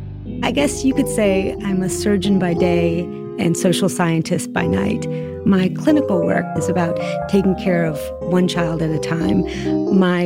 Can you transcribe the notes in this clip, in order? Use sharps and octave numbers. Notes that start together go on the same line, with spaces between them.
F3 G#3 B3
D#2 F4 G#4
D#3 G#3 G4 B4
D#2 D#4 G4
F4
D#3 G#3
F4
F2 F4
D3 G#3 F4 G#4
G4
F2 F4 G#4
D3 G#3
B2
G#3 B3
B2
G#3 B3
F2 G4 B4
D#3 G3 B3
F2
D#3 G3 B3
G2 G#4 C5
B4 D5
D3 F3
F5 G#5
G2 B4 D5
C5 D#5
D3 F3
D5 F5
D2 F5 G#5
D#5 G5
D3 G#3 B3
D5 F5
D2 C5 D#5
D3 G#3 B3 G#4 C5
C2 G#4 C5
C3 G3 G4 B4
C2 D#4 G4
F4
C3 G3
D#4 G4
F4 G#4